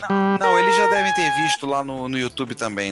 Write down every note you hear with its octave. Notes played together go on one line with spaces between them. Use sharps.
G3
A#4
G#5